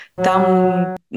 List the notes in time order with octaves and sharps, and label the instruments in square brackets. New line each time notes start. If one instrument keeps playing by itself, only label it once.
[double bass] F#3